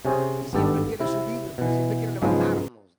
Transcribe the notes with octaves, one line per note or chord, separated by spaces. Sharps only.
C3 C#4 G#4 C5
G#1 G2 B3 G4 A4 A5
C3 E4
B2 E3
G#2 C#3 F3 F#3 G#3 B3